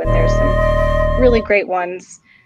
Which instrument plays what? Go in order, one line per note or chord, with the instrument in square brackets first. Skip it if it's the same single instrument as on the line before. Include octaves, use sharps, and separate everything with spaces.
[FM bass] D#1 [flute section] D5 D#5 C6